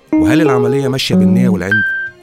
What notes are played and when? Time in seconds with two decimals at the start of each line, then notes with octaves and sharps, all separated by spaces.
0.13 D#4
0.46 G#4
1.13 F#3
1.71 G6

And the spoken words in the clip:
وهل العملية ماشية بالنية والعند